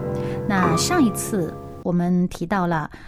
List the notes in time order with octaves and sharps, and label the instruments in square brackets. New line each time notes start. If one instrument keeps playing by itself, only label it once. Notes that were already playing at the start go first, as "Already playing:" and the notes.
Already playing: [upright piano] F1 F2 D3 G3
D#6
F2 C#3 F3 G#3 D6